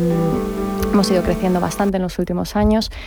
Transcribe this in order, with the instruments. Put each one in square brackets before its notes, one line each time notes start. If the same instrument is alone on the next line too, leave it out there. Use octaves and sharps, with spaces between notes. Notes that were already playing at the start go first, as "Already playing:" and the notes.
Already playing: [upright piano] B3
G3
A3
G3
A3
A3